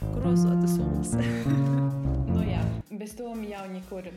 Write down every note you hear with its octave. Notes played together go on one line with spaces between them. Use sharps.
G#1
F3
D2
A#2
C#3
C2
F2
A1